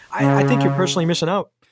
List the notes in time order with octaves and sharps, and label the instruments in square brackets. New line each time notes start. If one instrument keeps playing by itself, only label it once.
[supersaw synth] C#3